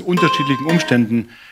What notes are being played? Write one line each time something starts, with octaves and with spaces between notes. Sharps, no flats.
C5
D#4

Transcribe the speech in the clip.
unterschiedlichen Umständen